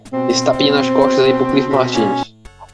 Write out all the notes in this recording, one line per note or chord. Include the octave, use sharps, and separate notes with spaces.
B2 C4
B2
B2
B2
B2
B2
B2
B2
A#2 C#4